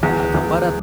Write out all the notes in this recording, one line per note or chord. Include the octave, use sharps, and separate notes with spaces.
E2
E2